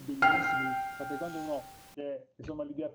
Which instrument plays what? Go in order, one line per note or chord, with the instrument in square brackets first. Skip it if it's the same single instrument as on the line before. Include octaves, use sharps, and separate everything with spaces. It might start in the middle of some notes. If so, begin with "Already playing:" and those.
[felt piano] G5 F6 C7